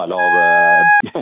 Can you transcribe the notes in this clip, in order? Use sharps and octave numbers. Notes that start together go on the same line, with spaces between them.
G#5